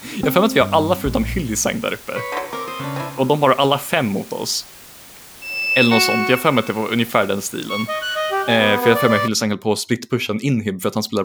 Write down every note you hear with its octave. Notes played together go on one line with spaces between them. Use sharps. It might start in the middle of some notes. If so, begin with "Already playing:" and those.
C4
G2
A#1
B4 C#5
D3 F#3
C4 A#4 D6
C5 D#6
C#3 D4 B4
C4 E4 G#5
E7
F#4
C#6
D#5
F#6
D#5
G4
G#5
B3
B3
D5
D5